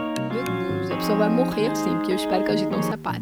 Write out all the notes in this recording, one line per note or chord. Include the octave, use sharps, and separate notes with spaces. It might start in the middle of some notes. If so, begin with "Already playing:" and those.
Already playing: A#3 D#4 A#4 C#5
F#3 C#4 F4
F3 C4 D#4 G#4 C#5
G#3 D#4 G#4 C5
G#3 D#4 G#4
F3 A#3 D#4 G#4 C#5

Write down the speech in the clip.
Meu Deus, a pessoa vai morrer assim, porque eu espero que a gente não separe,